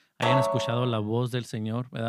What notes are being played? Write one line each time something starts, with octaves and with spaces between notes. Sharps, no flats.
F#3 A3 D4 C#5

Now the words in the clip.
hayan escuchado la voz del Señor, ¿verdad?